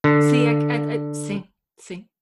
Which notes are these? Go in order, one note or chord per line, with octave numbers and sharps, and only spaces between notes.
D3